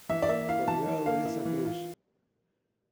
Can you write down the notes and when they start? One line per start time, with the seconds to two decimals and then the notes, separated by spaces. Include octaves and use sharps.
0.09 E3 E5
0.22 D5
0.29 A#3 E5
0.48 E4 F5
0.68 E3 A5
0.87 E3
1.06 A#3 F5
1.25 E4
1.45 E3
1.65 F4